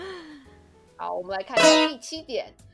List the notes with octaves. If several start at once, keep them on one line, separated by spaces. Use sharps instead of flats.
D#4 B4 E5